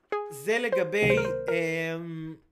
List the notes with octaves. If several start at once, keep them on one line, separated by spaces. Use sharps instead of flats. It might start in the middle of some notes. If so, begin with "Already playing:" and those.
G#4
C5
C#2 C3 D#3 F#3 A#3
C5
A#4
C5
A#4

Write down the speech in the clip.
זה לגבי, אמ,